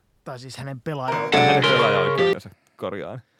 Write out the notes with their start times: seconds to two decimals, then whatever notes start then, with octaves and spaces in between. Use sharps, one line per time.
1.08 G#1 A#4
1.33 F#3 G#3 D4 A4 D5 F#5
1.64 C#3 A#4 C6
1.79 C#6
2.19 F3 G4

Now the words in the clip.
Tai siis hänen pelaajaoikeutensa. Hänen pelaajaoikeutensa, korjaan.